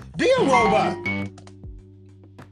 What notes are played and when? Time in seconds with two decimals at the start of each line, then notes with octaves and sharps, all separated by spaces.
0.38 E3 F#3 G#3
0.53 A#5 C#6 C7
0.66 G5
0.84 F4
1.06 G2 C#7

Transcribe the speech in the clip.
be a robot.